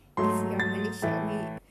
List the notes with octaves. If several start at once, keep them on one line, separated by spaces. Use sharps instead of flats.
G#2 F#3 A3 C6
A6
A2 E3 A3